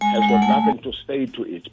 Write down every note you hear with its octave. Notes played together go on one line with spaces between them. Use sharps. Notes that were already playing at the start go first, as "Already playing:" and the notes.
G#3 G#5
G#5
G#3
F#5
A3 G#5